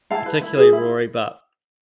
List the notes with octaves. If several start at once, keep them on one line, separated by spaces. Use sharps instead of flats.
E4 F5 A5
B4
E4
G#4
E4